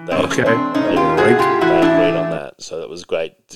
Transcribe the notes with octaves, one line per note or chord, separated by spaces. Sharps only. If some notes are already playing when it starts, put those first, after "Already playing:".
Already playing: E3
C4
C#4
A3
C4 D4
A2 C#4 D#4
F4 G4
A2 F#4 G#4
F4 G4
E3 E4 F#4
D4 E4
A3